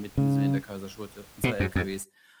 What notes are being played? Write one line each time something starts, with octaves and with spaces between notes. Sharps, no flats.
C#3
B2
F#2
F2